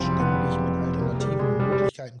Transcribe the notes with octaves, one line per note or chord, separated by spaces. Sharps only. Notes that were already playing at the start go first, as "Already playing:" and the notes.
Already playing: F#1 F2 C3 G3 C4
F#1 B3
F2 C3
C2 A#3
G3
B2 G#3
G3
G3